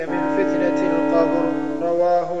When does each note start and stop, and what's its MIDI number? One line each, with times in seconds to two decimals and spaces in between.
0.08 1.98 50
0.08 1.98 61
0.08 1.98 63